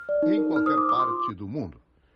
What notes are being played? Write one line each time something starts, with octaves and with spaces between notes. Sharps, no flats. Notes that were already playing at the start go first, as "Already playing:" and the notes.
Already playing: F6
D5
D#4
A#4
D#4 F6
C5 D#6
D6
C5
D6
F4 C6
F4